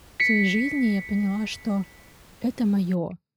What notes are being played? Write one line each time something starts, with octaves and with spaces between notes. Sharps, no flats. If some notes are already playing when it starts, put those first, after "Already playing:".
B6 C#7